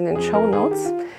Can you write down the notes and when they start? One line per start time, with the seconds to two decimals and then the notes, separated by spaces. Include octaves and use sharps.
0.15 F2 G#4
0.35 A#4
0.53 D#3 G#4
0.71 G4
0.85 F4